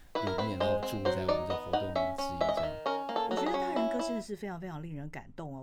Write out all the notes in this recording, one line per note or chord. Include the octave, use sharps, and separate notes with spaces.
E4 B4
A#4
C4 B4
G#3 C5
C4
F#3 C5
D#4 D5
B3 D#5
D#4 F#5
C#4 E5
C#4
G#3 E5
D#5
E5
D#3
C#4 A#4
A#3
A4
F#3
A4
G#4
C#4
E4
E4